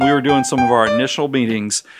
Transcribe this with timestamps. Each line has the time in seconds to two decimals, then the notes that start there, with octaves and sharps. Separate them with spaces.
0.01 F5
0.29 G5
0.58 G5
0.86 D5